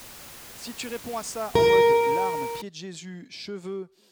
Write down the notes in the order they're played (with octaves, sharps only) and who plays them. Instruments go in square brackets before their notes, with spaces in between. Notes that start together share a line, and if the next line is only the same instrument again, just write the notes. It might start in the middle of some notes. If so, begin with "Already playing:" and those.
[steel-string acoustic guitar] A#4